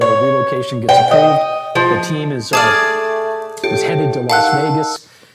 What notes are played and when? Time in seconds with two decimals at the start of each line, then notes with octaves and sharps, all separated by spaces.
0.01 C#5
0.89 G5
1.11 D#5
1.75 F3
2.53 A3 G#4 D5 A5 D6 F6
3.64 A2 G4
4.30 D#3 F5 F#5 A5 E6 F#6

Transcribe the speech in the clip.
uh, relocation gets approved. The team is uh, is headed to Las Vegas,